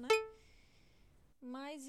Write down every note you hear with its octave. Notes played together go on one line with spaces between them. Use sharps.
A4 D#7